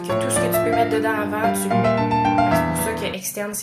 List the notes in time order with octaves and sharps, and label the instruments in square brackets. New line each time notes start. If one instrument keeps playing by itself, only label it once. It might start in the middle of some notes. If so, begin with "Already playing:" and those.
Already playing: [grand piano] F3
A2 C#5
F3 D5
E5
G2
F5
G2
G2
G3 F5
A#2 F5
E5
G2 A5
A5
G2 G5
F5
E2 E5
E2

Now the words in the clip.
que tout ce que tu peux mettre dedans avant, tu le mets. Fait que c'est pour ça que externe